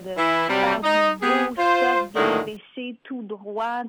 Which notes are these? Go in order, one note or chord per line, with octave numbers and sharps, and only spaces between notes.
E3 E4
C3 F#3 G3
D#4
B3 G4 G#4
F4 C5
A2 D3 D#3 F#3 G#3